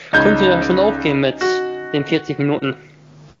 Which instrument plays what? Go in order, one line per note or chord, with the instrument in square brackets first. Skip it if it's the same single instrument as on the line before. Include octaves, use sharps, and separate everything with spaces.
[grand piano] C#2 G6 [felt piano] C#4 D#4 G#6
[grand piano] F#4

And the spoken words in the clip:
könnte er schon aufgehen mit den 40 Minuten.